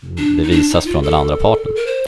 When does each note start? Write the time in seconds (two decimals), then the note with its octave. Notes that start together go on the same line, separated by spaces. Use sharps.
0.18 D4
0.43 D#4
0.51 D4
0.69 D#4
0.86 F4
1.03 A4
1.76 A#4
1.87 C5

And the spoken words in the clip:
det visas från den andra parten